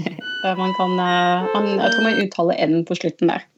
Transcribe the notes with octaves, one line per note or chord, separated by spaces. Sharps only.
F#6
B5
A#6
A4 C5
A#3 G6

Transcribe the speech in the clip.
man kan, man, jeg tror man uttaler N på slutten der.